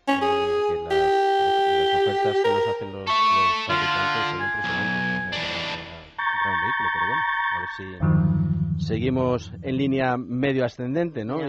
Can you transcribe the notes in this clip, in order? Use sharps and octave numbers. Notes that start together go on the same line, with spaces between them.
C#4
G#4
G4
A#4
A4 E5 C#6
D3 F4
G#5
B1
E3 D4
A#5 C#6 G6 A6
E2 G2 D3 D#3 F3 F#3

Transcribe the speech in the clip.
en el que las, las ofertas que nos hacen los, los fabricantes son impresionantes, o sea, para, para comprar un vehículo. Pero bueno, a ver si seguimos en línea medio ascendente, ¿no?